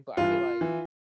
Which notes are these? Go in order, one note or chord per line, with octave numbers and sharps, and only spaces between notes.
G2 E3 F4
E3